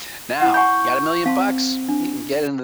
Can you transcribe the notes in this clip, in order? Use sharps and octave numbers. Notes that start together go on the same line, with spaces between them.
E4 F#5
F#5 G#5 B5 C#6 G6
C4 F5 A5 C6
D4